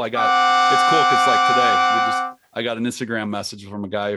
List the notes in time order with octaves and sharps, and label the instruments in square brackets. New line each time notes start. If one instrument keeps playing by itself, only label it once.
[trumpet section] C4 F#5 D6